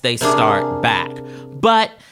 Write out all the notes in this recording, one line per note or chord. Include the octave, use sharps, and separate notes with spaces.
C3 A#3 D4 G#4